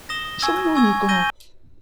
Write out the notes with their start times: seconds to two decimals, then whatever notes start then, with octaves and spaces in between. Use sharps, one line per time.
0.09 D#6 A#6 E7 G7
0.42 G#5 C#6 E6 G#6
0.75 G#5 C#6 E6 G#6
1.09 G6 A#6 D#7 G7